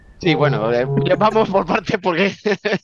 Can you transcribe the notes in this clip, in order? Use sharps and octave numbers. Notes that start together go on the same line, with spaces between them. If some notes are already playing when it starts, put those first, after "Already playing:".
D#3
C#3
C#3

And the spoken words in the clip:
Sí, bueno, eh, vamos por parte porque